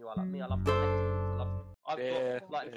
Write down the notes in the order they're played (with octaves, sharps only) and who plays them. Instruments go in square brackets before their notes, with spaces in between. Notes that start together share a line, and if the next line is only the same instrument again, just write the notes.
[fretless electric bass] F#3
F#1 F#2
[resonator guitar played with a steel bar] D4 A4 C5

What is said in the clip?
you are. Like me, I love collectibles. I love. I've Yeah, got like yeah.